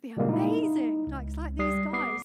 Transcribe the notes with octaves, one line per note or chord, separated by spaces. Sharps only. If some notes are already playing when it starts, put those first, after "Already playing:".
A#2 C#3 G3 G#3 A#3 C#4
D#4 E4
D#4
C#2
G3 D#6 C7
B3 D6 D#6 C7